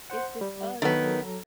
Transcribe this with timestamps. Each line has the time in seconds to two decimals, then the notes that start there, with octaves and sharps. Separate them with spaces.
0.10 C5 F#5
0.41 G3
0.82 D#3 F#3 B3 A4 A#5